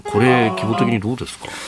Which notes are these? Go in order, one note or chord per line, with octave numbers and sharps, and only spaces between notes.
G#4
G4
D#3 F3 F#4
E3 F#3
E3 F#3
F3 G3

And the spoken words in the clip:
これ、規模的にどうですか？